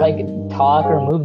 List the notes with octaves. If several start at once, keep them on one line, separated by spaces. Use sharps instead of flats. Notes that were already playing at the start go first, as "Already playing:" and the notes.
Already playing: G2 D#4 A#4 D#5
G2
G#4 C5 F5 G#5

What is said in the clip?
like talk or move